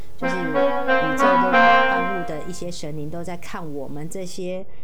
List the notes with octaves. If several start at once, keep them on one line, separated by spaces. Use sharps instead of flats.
A#3 C4
B3 C#4
A#3 C4
B3 C#4
A#3 C4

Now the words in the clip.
就是宇宙的万物的一些神灵都在看我们这些